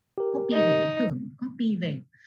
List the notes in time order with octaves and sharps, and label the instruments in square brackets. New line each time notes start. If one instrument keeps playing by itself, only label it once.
[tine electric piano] G4 A#4
[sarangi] D#4